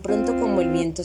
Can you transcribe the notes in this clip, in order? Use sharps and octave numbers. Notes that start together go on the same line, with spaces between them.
C4 F4